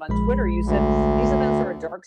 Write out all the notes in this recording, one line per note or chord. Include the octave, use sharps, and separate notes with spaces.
A#1 G#3 B5
D2